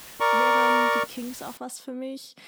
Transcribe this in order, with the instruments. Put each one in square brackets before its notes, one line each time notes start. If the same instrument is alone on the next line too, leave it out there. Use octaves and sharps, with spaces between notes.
[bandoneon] A#4 D5 A#5 C#6